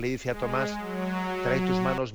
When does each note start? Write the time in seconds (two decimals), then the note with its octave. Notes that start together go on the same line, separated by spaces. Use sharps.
0.24 G#3
0.78 F#3